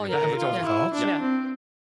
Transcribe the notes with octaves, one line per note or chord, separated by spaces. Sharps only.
A#4
F4
E4
D4
C4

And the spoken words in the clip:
Daar hebben we het over ja. gehad. Ja.